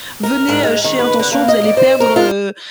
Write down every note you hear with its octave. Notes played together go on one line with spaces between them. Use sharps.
A#4
G#2
G#3
D#3
B4
D3
A#3
D#5
D5
C5
A#4
F4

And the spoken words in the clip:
Venez euh, chez Intention, vous allez perdre euh,